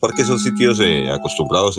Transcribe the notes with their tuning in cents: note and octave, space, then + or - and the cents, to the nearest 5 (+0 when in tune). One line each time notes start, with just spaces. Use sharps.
G#3 +0 F#4 +0 E6 +0
E5 +0 G5 -25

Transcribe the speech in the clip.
parques son sitios eh, acostumbrados